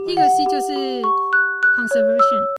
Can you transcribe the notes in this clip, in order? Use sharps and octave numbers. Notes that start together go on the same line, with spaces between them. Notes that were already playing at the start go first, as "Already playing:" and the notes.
Already playing: G4
F#5
G4
G4
C#6
F#6
F#6
C#5
E6